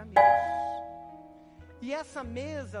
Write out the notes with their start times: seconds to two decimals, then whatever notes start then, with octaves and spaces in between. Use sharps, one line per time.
0.16 D5 F5 G#5